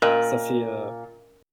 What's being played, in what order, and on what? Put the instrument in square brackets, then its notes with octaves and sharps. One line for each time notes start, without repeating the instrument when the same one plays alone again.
[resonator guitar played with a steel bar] A#2 [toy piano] C#4 A#4 D#5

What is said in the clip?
ça fait